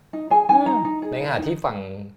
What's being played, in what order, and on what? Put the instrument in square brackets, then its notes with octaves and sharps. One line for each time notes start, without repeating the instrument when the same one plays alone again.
[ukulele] D#4
G#4 G#5
D#4 G#5
D#4 A#5
D#4
G#4
A#4
D#4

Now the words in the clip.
เออในขณะที่ฝั่ง